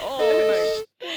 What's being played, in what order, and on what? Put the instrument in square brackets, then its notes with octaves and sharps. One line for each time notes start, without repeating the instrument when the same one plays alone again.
[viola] A4 [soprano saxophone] D#5